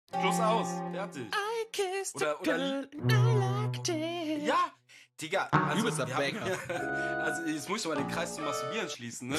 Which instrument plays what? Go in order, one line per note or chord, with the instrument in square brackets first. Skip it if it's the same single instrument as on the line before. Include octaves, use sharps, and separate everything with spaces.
[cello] F3 [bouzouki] C#4 G4
[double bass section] B2
[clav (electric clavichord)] D3 D#3 F#3
[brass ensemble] C#2 G#3 E4 D#5 F5 F#5
[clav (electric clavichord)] A#1 D4 [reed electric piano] G#4
[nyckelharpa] A4 F#5 [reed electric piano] D5 D#5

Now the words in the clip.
Schluss aus. Fertig. I kissed Oder- oder- and I liked it. Ja, Digga, also, Übelster Banger. also jetzt muss ich mal den Kreis zum Masturbieren schließen, ne?